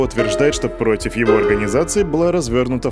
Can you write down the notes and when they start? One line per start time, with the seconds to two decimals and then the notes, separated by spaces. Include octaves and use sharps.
0.18 F4 G#4 D#5
1.26 F4 G#4 C5
1.43 D4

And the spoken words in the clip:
утверждает, что против его организации была развернута